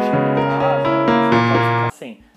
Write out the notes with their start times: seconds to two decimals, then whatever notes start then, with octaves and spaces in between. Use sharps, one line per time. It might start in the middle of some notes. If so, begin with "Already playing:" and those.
Already playing: G#3 B3 F#4
0.13 C#3
0.37 A#4
0.60 C#4
0.85 E4
1.08 A#3
1.32 A#2
1.55 A#3